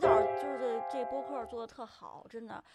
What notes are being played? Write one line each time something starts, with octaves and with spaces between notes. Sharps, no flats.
G4 C5 E5 F5 G5 G#5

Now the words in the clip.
祷就是这播客做的特好，真的。